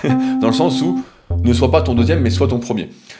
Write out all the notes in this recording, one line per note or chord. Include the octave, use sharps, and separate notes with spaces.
C4
F2
F#2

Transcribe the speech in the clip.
Dans le sens où ne sois pas ton deuxième, mais sois ton premier.